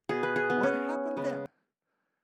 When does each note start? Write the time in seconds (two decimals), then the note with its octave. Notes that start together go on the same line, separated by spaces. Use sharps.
0.09 B2 B3 G#4
0.23 B4
0.36 G#4
0.50 B3
0.63 C#4
1.17 C#3 G#3 B3